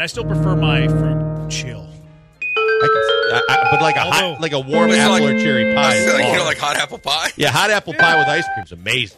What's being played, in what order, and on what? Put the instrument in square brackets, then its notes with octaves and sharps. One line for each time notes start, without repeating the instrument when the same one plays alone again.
[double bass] A#1 D#3
[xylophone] D#7
A4
G6
E6
C#5
A#4
F#6
F6
G5
G#5
G#5
[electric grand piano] A3 [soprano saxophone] C5
[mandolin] G5